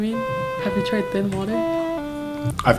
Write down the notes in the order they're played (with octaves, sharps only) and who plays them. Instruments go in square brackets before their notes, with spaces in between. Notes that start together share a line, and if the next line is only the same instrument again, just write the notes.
[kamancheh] C5
B4
E4
D4